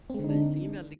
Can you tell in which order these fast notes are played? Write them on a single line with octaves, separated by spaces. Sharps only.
C4 G#3 D3 D#4 D4